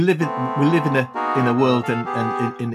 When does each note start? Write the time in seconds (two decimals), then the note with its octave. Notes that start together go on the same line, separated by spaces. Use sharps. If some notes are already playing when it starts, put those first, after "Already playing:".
0.20 A3 B3 C4
1.15 A#3 B3 D#4 F#4 G#4 A#4
1.58 A2 D#5 E6
1.83 A4 F5
2.06 B3 G4 G#4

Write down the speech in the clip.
live in we live in a in a world and and in in,